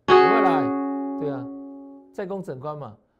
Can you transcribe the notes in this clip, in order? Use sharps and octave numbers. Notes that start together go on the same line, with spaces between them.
C#4 F#4 G#4